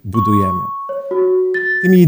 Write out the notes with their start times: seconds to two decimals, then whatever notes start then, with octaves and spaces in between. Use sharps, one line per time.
0.14 C#6
0.89 C#5
1.11 F#4
1.54 A6